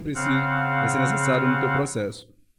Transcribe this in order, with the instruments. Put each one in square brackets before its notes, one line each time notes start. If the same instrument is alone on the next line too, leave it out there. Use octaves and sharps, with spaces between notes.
[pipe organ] C#3 C4 F5 F#5